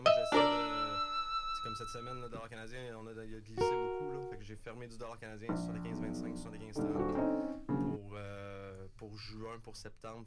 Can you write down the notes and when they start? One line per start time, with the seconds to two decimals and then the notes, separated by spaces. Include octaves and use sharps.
0.06 D#5 E5 E6
0.32 D4 A#4 D5
3.58 F#4 A#4
5.49 A#1
5.90 B1
6.76 C2 D3 D#3
6.95 D#1 F#4
7.15 C4 C#4 D#4
7.69 A#1 C#3 F#3